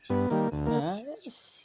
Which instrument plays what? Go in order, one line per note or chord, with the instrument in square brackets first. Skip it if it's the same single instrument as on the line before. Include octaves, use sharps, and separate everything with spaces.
[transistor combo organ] G2 B3
D#3 G3 A#3
D2
A#3